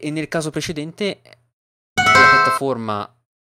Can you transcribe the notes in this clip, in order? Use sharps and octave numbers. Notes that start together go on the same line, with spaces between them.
F#5
E5
C5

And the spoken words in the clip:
e, nel caso precedente la piattaforma